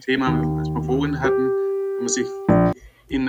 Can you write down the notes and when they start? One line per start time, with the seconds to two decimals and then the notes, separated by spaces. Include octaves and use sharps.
0.27 D#2
1.24 G4
2.49 A#1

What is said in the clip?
Thema, was wir vorhin hatten, wenn man sich in